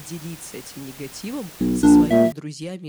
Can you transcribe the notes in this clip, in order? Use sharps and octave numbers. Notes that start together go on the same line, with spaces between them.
B1
A#1 D4
A#2 E5